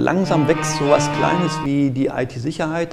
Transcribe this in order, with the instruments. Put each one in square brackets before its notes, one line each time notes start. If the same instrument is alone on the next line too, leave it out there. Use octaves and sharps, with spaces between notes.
[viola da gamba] D3 D4
D#3 D#4
D3 D4
D#3 D#4